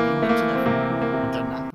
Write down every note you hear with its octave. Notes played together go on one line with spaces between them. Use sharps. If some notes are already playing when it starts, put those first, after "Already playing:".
Already playing: E3 A#3
E3
A3
A#3
E3
C4
C3 A#3
E3
A#3
C3